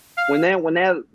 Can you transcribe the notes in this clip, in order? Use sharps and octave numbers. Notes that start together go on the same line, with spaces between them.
F5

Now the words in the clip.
when that, when that,